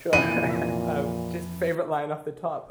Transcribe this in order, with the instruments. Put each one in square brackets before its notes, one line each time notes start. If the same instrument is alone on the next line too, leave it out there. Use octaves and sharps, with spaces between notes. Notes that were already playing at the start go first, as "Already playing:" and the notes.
[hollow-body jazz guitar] F2 D#5 [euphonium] A#2 [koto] E3 [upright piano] D#7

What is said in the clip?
sure. Uh, just favorite line off the top.